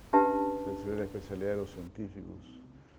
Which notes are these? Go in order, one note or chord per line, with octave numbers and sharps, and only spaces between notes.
C#4 D4 G4 B4 E5 A5